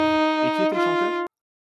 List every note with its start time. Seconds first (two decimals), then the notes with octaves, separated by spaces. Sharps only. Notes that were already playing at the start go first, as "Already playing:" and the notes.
Already playing: D#4
0.75 F4